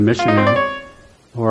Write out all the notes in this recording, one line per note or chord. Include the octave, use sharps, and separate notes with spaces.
F4
D#4
C4
D5
C#5